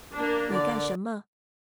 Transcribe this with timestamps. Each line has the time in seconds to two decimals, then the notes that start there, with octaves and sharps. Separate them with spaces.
0.14 A#3 D4
0.51 D3 D5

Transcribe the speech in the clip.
“你干什么？